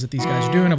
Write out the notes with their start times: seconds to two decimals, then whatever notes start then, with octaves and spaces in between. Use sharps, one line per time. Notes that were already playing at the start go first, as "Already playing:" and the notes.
0.19 E3 F#4
0.43 B4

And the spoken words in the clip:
that these guys are doing. I've